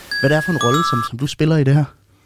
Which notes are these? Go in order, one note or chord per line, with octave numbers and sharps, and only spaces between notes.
G#6
D6
E6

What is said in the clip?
hvad det er for en rolle, som, som du spiller i det her.